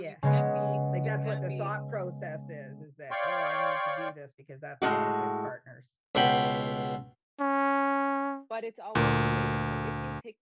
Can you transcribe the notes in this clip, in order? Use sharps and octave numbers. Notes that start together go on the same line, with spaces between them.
C#3 G#3 B3
C#5 D5 F5 G5 C6 C#6
A2 C#3 G#3 F#4
C#2 B2 F#5 G5 B5
C#4
D2 A#2